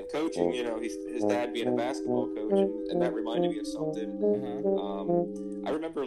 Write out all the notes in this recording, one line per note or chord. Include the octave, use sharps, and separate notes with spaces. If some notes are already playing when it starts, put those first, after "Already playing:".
Already playing: B4
G4
F2
D#4
G4
D#4
G#2
G4
B2 D#4
G4
B2
D#4
G3 B4
G4
F3
D#4
F3 D4
C5
D#3
G3
G#3 G#4
G#4
G3
G3
F3 G3
D4